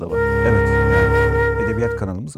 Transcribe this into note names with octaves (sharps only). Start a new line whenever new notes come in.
C#2 G#2 A#4